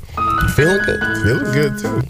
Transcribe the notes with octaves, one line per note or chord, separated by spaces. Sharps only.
A2 D#6
E6
F#6
G#3 G#6
F#6
A2 F#6
G#3
A2